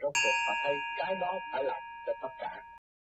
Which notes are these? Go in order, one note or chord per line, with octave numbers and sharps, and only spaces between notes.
A#5 G#6 D7 D#7 F7